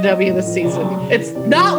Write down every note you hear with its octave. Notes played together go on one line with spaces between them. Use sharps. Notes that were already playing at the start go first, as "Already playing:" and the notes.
Already playing: D#5
F#3
A2
F3
C#3 D5
F#3
C#3
E3
C3 D5
F3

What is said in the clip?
W this season. It's not